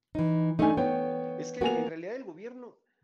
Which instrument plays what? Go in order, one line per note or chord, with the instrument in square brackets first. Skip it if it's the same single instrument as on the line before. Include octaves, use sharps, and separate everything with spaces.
[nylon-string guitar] E3 D#4
[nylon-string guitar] A3 D#4 [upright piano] D4 G#5
[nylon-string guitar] B3 [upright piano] C#5 G5
[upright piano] A#3 G#5 F7 [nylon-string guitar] B3 F#4